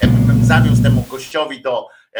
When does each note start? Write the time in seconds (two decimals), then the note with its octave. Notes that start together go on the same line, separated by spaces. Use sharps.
0.03 B1 A#2 C#3 G#3